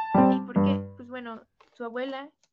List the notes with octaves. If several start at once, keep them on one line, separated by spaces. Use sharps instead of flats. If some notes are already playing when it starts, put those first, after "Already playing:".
Already playing: A5
G3 C4
G2